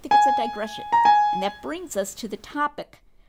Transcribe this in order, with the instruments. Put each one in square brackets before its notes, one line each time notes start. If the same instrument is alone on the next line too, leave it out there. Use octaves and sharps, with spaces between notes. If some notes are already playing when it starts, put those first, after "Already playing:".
[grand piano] G#5
A#5
G#5